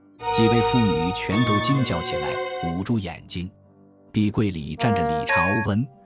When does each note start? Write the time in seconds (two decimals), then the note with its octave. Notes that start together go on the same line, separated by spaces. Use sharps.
0.22 A1 A#4 F#5 A#5 D#6
1.31 A#2 D#4 C#6 A6 C#7
1.75 F#4 C5 F#5 C6
4.80 A#3
5.29 C#5 A5 G#6 A#6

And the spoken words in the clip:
几位妇女全都惊叫起来，捂住眼睛。壁柜里站着理查·欧文。